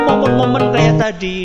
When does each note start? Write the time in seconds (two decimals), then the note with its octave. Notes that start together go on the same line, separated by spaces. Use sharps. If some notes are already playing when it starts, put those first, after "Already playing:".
Already playing: B3 A#4
0.08 G#3
0.25 B2
0.43 B3
0.59 G#3
0.77 D#3